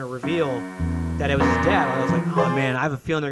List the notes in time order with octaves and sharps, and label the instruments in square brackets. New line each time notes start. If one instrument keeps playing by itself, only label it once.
[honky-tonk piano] F#2
[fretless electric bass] E2
[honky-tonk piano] F#2 A#2 B3
[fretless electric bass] E3 F3
[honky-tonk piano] G#4 C5 D5